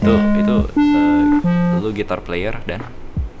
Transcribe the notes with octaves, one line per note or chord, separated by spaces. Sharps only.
G#3
D4
F3